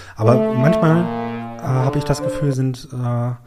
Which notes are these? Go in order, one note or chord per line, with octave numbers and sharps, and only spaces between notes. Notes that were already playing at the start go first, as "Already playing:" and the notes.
A3
A#2
D3
C5